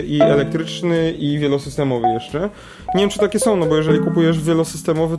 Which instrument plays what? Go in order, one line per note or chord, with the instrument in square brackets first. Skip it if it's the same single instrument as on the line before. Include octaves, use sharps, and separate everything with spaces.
[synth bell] D#3 A3 E4 A4 C5 [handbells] E5
[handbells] F#5
F#5
E5
D#5
C5
B4
[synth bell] E3 G3 C4 [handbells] A4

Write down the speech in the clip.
i elektryczny, i wielosystemowy jeszcze. Nie wiem, czy takie są, no bo jeżeli kupujesz wielosystemowy,